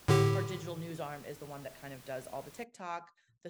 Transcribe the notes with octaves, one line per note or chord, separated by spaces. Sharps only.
A2 D3 G4